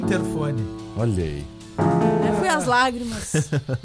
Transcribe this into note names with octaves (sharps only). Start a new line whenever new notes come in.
A2 F#3 A3
E2 C#3 F3 G#3
A3
G#3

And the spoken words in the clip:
interfone. Olha aí. né? Foi as lágrimas.